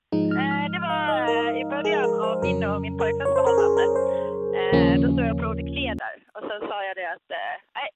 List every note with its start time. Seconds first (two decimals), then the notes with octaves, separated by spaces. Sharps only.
0.12 G#2 F3 G#3 D#4
0.31 F6
0.51 F6
0.90 F5
1.08 D#5
1.28 A#4
1.85 G#4
2.04 A#4
2.23 C5
2.42 F2 C#3 F#3 C#4 A#4
3.00 A#4
3.25 C#5
3.36 C5
3.46 A#4
3.58 G#4
3.77 A#4
3.96 C5
4.72 D#2 C#3 F3 A#3 C#4